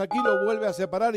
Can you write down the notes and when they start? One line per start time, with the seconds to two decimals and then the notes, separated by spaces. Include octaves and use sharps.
0.11 G#5
0.18 D#6
0.25 C5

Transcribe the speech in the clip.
aquí lo vuelve a separar